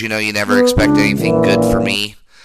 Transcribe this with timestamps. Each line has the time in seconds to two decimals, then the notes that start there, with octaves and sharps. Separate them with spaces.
0.46 B3
0.76 C#2 D4
1.18 A#1 F#2 A#2 E3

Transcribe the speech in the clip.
You know, you never expect anything good for me.